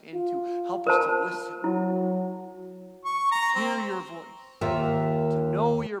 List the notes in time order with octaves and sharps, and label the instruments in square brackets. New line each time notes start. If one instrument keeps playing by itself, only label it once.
[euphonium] F4
[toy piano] A#4 C5 A5
[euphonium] F#3 [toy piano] E4
[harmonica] C#6
A#5
C4
[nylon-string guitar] D#2 F4 A#4 E5